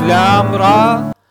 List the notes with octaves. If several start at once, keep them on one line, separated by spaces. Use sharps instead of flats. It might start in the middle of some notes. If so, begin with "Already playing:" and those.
Already playing: A2 G3 B3
A2 E3 G3 D4
D3 A3 C#4 E4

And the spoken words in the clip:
Lam, Ra,